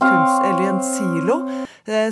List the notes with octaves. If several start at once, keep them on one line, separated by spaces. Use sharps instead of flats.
C4 C#5 F5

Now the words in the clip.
kunst, eller en silo eh,